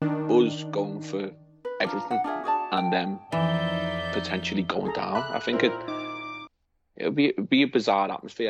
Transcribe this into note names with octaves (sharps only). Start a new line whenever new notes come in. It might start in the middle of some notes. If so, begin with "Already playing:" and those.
D#3 D4
B4
D4 F4 A#5
F#5
D4 F4 G#4 E5
F#4 G#4 D5 A5
G5
F2 E3 D#4 D5 E5 G6
G#4 A4 A#5
E5 B5 D6 F#6
A#2 C4 E4 A#4
D#4 D6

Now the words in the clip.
us going for everything and them potentially going down. I think it it'll be it'll be a bizarre atmosphere.